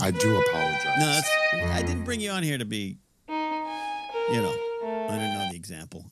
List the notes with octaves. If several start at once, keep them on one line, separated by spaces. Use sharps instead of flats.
B4
G5
D#5
F2
D#4
G#5
A#4
A3
G5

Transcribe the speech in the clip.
I do apologize. no. That's I didn't bring you on here to be, you know, I didn't know the example.